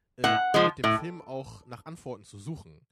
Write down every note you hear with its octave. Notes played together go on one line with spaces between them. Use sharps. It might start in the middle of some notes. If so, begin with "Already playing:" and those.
A2 F#5
F3 G#3
A2